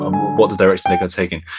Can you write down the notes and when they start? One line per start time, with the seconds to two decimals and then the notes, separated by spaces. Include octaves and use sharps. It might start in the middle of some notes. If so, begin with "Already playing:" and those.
Already playing: D3 F#3
0.13 G#5
0.86 G5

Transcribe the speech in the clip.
and what the direction they're going to take in.